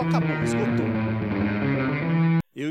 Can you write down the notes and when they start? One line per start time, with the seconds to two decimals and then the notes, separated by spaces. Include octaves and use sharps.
0.01 E3
0.21 D#3
0.42 A#2
0.62 B2
0.72 A#2
0.82 A2
0.95 A2
1.08 A2
1.22 G#2
1.32 G2
1.41 G#2
1.62 C#3
1.75 C3
1.88 D3
2.02 E3